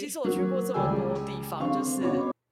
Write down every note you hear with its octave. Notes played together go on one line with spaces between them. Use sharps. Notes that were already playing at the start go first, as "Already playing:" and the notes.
F#3 A#3
C#2 G3 G#4 G5 G#5 E6
D3 C4 F5 C#6
B2 C#4 C#5 C#6 D6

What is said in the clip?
其实我去过这么多地方，就是